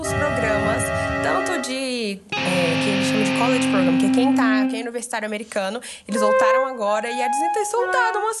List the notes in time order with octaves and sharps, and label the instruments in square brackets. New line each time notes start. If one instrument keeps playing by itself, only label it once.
[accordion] C#4 G4 D#5 E5
[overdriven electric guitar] C4 G#4
[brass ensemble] C5
G#5
F#4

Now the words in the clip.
os programas, tanto de. É, que eles chamam de college program, que é quem tá, quem é universitário americano, eles voltaram agora e a Disney tem soltado umas